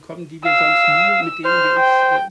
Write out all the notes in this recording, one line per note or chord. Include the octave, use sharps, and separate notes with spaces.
F5 E6
C5 F6
G5